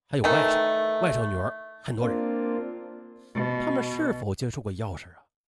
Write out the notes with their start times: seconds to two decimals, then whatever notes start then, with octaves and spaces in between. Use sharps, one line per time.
0.24 D#3 E3 A3
2.00 A#3 C4 D4 F4
3.35 B2